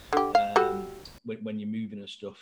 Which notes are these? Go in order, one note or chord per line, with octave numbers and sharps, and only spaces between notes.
D3 G4
F5
G3 F#4 A4